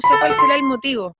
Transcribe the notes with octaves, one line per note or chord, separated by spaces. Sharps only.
B5
A4
F#5
A4
C6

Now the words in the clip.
sé cuál será el motivo,